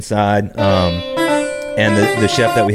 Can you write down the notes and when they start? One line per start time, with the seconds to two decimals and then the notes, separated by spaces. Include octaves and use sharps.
0.58 D4
0.69 C4
1.17 E4
1.28 D4
1.87 E4
2.02 G4
2.17 F4
2.32 F4
2.47 F4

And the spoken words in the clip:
side. Um, and the the chef that we